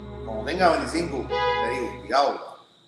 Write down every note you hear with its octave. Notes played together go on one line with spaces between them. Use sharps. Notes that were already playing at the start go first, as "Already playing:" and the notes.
Already playing: C#2 B2 G#3
G#4 B4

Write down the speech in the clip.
Cuando tenga 25, te digo, cuidado.